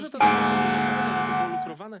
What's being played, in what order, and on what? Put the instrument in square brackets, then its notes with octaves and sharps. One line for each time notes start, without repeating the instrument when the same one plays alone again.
[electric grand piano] D2 G#2 [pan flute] A#3 [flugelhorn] F#5 [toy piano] G#5